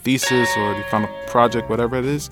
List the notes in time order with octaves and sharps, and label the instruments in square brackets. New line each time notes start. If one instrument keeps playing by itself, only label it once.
[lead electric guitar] C#5 A#5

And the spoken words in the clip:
thesis or the final project, whatever it is,